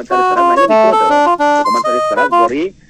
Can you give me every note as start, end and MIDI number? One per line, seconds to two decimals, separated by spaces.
0.11 0.34 66
0.36 0.54 65
0.57 0.65 73
0.69 0.90 57
0.92 1.09 69
1.09 1.26 62
1.26 1.34 65
1.39 1.62 62
1.65 1.81 84
1.84 2.13 75
2.16 2.26 71
2.32 2.45 65